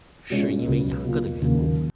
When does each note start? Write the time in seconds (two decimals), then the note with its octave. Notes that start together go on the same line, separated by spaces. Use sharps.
0.30 B2 G#3 C#4 F4
0.67 C#2 B2 F#3
1.04 B2 A#3 F4
1.42 D#2 C#3 F#3 A#3